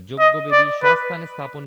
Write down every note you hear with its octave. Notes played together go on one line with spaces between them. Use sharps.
D#5
D5
B4